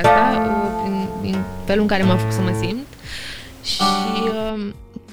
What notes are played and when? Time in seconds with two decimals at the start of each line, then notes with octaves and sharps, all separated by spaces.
0.04 F3 A3 D5
1.33 F#2
2.03 A2
3.80 F#3 G3 D4 F#4 G4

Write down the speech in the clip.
asta uh, prin din felul în care m-a făcut să mă simt și uh,